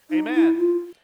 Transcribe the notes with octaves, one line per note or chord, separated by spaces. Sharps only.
D#4
E4
F4